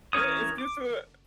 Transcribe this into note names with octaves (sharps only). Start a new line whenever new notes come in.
E3 C#4 A#4 C#5 D#6
D6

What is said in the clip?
Eh, es que eso.